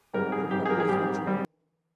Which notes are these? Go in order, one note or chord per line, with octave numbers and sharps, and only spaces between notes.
G#2 G3 C4 A#4
G#4
G#2 G3 C4 G4
G#4
A#4
G#4
G#2 G3 C4 G4
G3 C4